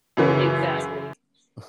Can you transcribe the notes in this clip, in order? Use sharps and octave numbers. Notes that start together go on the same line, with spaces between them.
F#2 C#3 E3 F#3